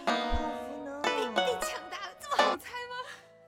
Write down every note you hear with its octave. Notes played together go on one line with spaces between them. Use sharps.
A#3 B3 D#4
A4 B4
F#3 F#5
D#5
G#3 B3 C4 A4 D5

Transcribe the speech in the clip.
泡芙龙。被被抢答了，这么好猜吗？